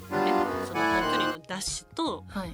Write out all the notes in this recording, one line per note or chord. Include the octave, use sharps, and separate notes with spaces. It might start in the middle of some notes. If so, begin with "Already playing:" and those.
F#3 G3 B3 D4 F4
F#2 C#3 B3
A3 E4 D5 F#5 G#5
A#2 D#3 C5 F#6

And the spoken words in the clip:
えその短距離のダッシュとはい。